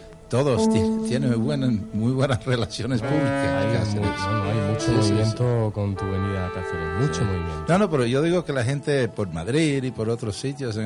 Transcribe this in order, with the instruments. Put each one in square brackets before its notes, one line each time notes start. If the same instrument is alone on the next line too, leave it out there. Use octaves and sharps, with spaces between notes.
[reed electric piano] A3
[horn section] C#3
D4
D3
E4
G4 A4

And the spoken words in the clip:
todos tienen muy buenas, muy buenas relaciones públicas. Hay, no, no, hay mucho movimiento con tu venida a Cáceres, mucho movimiento. No, no, pero yo digo que la gente por Madrid y por otros sitios en